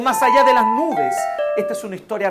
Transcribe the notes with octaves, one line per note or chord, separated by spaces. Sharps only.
A5
B5
B5
A5
G5
F5
E5
D5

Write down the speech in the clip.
más allá de las nubes. Esta es una historia